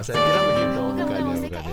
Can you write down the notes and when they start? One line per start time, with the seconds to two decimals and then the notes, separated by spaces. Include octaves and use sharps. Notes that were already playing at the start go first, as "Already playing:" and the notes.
0.14 D#2 D5
0.35 G3
0.55 C4
0.76 C3
0.98 D4
1.19 C3